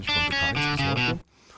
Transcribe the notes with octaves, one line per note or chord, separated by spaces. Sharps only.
D4
C#4
D3
C#3
B2